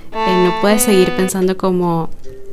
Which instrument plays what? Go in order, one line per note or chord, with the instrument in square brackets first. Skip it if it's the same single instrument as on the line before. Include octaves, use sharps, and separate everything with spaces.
[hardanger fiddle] A3
B3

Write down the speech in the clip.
eh, no puedes seguir pensando como